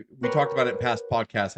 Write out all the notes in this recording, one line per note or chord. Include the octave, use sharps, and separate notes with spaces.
F#4 G4 A#4 B4 C#5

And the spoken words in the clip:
we talked about it in past podcasts.